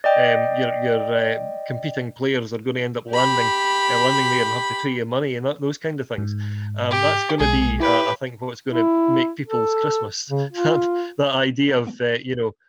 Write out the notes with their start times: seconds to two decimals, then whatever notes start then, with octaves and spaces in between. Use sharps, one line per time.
0.04 D5 D#5 G5
3.11 G4 B5
6.18 G#2
6.91 G4
7.40 B1 G#3 G#4
7.80 E4 G4 B4
8.69 E4
9.47 A4
10.30 C#3
10.52 F4